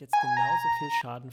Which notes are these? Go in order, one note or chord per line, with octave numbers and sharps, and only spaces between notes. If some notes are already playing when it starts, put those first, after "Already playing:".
G#5
A#5